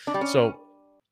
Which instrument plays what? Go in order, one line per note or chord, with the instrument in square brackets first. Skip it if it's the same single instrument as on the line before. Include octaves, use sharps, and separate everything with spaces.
[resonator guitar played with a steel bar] D4
G3
C#4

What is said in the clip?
so